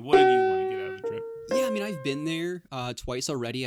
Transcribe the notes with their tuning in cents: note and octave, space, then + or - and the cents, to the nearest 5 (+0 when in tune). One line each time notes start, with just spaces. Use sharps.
F#4 +40
A#4 -35
C5 +15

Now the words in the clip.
What did you want to get out of the trip? Yeah, I mean, I've been there uh, twice already.